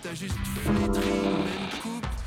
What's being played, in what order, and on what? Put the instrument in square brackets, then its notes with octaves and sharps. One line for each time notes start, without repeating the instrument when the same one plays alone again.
[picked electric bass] F#1 G#3 [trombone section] G2 [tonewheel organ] D4 E4 F4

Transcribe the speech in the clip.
T'as juste flétri, même coupe